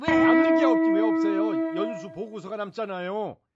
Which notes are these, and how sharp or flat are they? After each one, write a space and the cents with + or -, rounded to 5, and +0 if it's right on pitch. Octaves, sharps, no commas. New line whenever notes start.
E4 -25